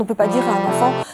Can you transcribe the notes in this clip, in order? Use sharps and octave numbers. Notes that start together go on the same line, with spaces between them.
F3 G3
C3 A3